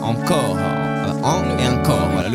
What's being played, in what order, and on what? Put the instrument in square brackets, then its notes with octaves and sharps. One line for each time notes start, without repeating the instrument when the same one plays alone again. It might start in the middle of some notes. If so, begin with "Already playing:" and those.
Already playing: [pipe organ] D3 A3 C#4
F#5 A5
E5 G5
E2 D3 F#3 A3 C#4 D5 F#5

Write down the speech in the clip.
Encore. En, en Le- et un corps. corps Voilà, humain.